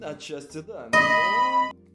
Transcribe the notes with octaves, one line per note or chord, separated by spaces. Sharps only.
D#5 B5